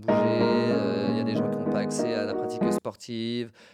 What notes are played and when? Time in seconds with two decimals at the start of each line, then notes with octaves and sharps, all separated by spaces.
0.08 A#2 G#3 D#4 A#4
0.39 A#2 G#3 D#4 A#4
0.71 A#2 G#3 C#4
1.03 A#2 G#3 C#4
1.35 D#3 G#3 B3
1.65 D#3 G#3 B3
1.97 A#3 D#4 F#4
2.29 A#3 D#4 F#4
2.61 F3 G#3 B3